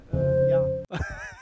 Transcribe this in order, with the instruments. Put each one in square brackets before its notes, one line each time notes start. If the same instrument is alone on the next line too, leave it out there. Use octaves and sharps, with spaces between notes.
[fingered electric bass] F2 C#3 [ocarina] C5